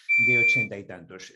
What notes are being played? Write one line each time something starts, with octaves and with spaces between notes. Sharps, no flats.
D7